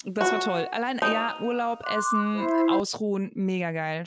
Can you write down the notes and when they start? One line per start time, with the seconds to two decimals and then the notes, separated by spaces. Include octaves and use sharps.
0.21 F#4
1.02 D#4
1.83 C6 D6 F#6
2.33 E4 C5